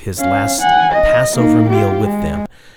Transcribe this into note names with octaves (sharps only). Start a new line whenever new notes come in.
C#4 F5
F#5 G#5
D#5
A#3 D#4
F4 G4
G#3